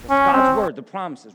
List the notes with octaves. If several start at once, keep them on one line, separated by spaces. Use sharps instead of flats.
C#4
C4